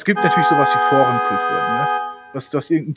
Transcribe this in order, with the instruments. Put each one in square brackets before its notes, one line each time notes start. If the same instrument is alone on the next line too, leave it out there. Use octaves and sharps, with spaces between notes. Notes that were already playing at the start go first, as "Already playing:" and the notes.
[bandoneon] B3 G#4 G#5 G6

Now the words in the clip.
es gibt natürlich sowas wie Forenkultur, ne? Was, du hast irgendein